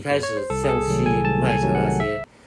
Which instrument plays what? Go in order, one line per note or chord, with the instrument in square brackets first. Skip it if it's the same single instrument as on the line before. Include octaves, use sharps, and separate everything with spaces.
[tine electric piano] C#5
C5
C2 A4
G#4
A4
C3 D#3 F#3 A3
G#5
C2 A5
G#5
C3 D#3 F#3 A3
F#5
E5